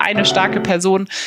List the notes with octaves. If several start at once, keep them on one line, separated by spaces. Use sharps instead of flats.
D2 C3 F#3 A3 E5
F#5
C3 F#3 A3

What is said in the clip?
eine starke Person,